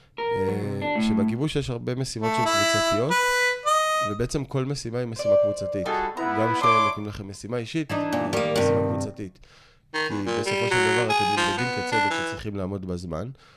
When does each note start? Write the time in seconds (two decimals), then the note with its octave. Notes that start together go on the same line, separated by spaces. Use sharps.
0.18 A#4
0.48 F#3
0.63 C3
0.82 D4
0.95 A2
2.21 A3
2.45 E4
3.10 B4
3.65 D#5
5.16 C5 D5
5.86 G3 D#4 F4 F#4 G#4 A4
6.17 B3 E4 A#5
6.61 D4 E4 C#5 C6 D6
7.89 E3 D4 D#4
8.13 A#2
8.33 D#3 G3 A#3
8.56 G2 C3
9.94 D#3
10.10 E2
10.26 A#2
10.46 G3
10.71 F#3
11.10 G#4
11.37 F3
11.58 B3
11.92 D4
12.10 E3